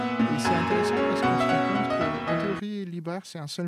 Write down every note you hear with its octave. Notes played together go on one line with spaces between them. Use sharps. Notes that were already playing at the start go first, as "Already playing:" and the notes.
Already playing: A#2 B3 E5 F#5
A#2
F#2 G#5
G#3
C#4
B2 F#5
E5
C#4 F#5
B2 F#5
D#5
D#2 E5
E3 D#5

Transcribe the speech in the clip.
Et c'est intéressant parce qu'on se rend compte que, en théorie, libraire c'est un seul